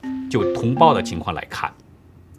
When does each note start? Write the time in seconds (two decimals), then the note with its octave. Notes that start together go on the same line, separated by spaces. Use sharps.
0.03 C4
0.40 F4 C5
0.77 A#3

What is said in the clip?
就通报的情况来看，